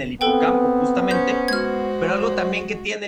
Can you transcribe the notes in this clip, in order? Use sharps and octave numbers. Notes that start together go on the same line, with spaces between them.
B3 C4 A4 B4 G5
C#4 C5 G6
G#3 F#4 F6 G#6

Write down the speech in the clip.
el hipocampo, justamente, pero algo también que tiene